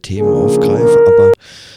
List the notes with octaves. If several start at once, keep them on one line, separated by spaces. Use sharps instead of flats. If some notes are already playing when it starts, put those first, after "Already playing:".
C#3 F3 A#3 D4 G#4
A#4